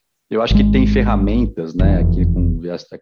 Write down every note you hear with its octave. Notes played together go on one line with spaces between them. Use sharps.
G#1 G#3
F1 E2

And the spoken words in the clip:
eu acho que tem ferramentas, né, aqui com viés